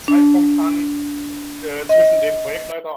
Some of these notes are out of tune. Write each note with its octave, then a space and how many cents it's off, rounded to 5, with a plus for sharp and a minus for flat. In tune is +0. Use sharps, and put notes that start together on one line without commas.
D4 -20
D#5 +25